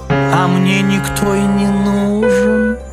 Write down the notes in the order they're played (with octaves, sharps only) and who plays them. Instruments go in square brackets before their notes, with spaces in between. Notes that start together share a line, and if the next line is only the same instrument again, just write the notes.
[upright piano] C#3
[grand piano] B4